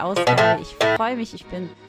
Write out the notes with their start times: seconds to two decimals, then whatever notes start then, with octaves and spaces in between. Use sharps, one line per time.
0.16 F3
0.27 B2 B3
0.38 A2 A3
0.81 A2 A3